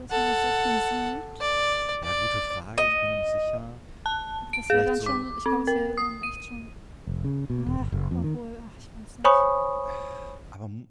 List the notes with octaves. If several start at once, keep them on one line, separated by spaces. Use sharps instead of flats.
A4 F#5
D5
D5
D#5
A5
D7
G#4
D6
C4
A#4
D#6
D#7
F1
C#3
B2
E1
G1
F#1
F2
D#3
C5 C#5 G#5 B5 C#6 D#6